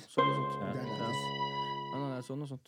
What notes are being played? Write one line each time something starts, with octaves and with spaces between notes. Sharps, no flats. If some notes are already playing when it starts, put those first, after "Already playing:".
C#2 C5
B5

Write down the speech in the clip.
Sånn og sånt. Det er lættis. Ja, sånn.